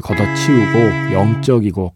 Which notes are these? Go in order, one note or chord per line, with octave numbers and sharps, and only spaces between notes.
C#3 E4 G#4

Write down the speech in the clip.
걷어치우고 영적이고